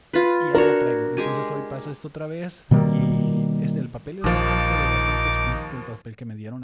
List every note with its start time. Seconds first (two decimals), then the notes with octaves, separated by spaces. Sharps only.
0.13 F4 B4
0.55 D4 F#4 A#4 C#5
1.17 G#3 G4 G#5
2.71 B2 D#3 G3 A#3
4.24 A#1 D#2 F3 D#4 D6